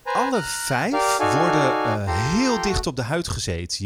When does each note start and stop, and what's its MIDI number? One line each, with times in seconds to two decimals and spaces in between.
0.06 0.29 71
0.06 0.29 72
0.06 0.29 80
0.06 0.29 82
0.33 0.81 82
0.33 0.81 89
0.33 0.81 90
0.93 1.17 67
0.93 1.17 70
0.93 1.17 74
0.93 1.17 77
1.20 1.94 63
1.20 1.94 66
1.20 1.94 69
1.20 1.94 74
1.20 1.94 77
1.20 1.94 80
2.07 2.67 65
2.07 2.67 67
2.07 2.67 69
2.07 2.67 79
2.07 2.67 82
2.07 2.67 84
2.67 2.80 57
2.67 2.80 66